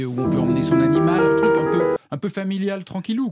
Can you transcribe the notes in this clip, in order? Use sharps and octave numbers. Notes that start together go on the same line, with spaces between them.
G4
E2 D#3 G3 E4
E4
E4
G4
A#4
A#4
A#4
G#4
B4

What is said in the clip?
euh, où on peut emmener son animal, un truc un peu, un peu familial, tranquillou,